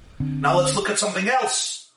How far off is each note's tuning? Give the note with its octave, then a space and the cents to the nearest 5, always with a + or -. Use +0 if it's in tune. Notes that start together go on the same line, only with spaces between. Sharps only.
D3 +0 C4 +0